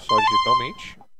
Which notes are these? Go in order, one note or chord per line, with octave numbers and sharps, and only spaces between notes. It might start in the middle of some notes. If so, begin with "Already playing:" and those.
C6
A5
C6